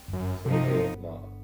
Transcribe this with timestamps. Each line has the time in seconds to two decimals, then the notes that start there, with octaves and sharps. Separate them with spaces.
0.13 F#2
0.46 C3 F3 D#4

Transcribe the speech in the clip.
それでま